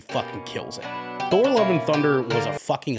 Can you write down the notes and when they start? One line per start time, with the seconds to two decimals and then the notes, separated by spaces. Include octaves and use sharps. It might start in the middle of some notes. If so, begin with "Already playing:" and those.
0.09 B2 A#3 C#4 G4
0.82 B2 F#3 B3 D4
1.20 G4
1.31 E4
1.44 D4
1.56 B2 A#3 C#4 E4
1.93 G4
2.30 D3 G3 A#3 A#4